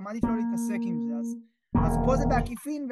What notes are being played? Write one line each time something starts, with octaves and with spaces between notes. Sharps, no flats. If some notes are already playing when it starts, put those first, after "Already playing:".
A#3
E1 F#2 D#3 A#3